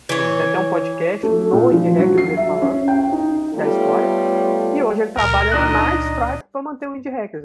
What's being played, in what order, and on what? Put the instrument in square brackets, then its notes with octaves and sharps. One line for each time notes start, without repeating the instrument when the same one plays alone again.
[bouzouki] E3 C#5
[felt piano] A3
A#2
F3
F#3
C7
E5
C#4
G5
D#4
[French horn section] G3 A3 B3 F4 A4 C#5
[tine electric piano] C#2 A#2 [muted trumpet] A#4
[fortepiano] D#3 D4 F#6 [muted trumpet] D#5